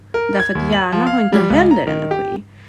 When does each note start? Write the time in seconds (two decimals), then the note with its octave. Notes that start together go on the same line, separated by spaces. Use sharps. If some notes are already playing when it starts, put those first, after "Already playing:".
0.14 A#4
0.40 G#6
0.55 D#2
0.73 F#7
0.92 F3
1.07 F5
1.33 G3
1.50 C#2
1.71 A#5
1.87 D#3
2.11 G4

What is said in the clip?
Därför att hjärnan har inte mm. heller energi.